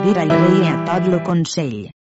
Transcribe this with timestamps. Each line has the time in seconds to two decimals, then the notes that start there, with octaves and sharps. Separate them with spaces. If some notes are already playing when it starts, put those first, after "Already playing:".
Already playing: G3 G4
0.30 E3 E4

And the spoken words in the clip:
dir al rei e a tot lo consell.